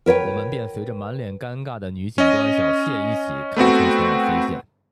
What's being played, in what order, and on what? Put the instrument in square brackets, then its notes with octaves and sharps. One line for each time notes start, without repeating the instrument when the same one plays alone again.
[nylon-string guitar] A#4 B4 C#5 G5
[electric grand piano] C#4 D#5
A3 B3 C4 F#4